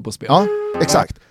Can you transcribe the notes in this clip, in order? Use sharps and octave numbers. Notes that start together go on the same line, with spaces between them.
G#4
F2
D3 G5